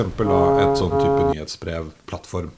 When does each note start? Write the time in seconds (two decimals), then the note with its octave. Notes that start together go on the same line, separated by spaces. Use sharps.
0.21 C#3
0.87 C#3